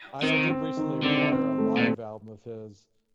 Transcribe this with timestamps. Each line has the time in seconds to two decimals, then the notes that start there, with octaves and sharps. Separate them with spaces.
0.22 D#3 C4
0.50 C4
0.77 D#3
1.04 D3 C4
1.32 C4
1.58 A3
1.77 A#2